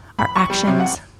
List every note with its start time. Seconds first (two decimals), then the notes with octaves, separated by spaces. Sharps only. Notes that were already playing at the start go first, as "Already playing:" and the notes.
0.19 B5
0.36 C#6
0.50 G3
0.67 C3
0.80 F#5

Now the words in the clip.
our actions,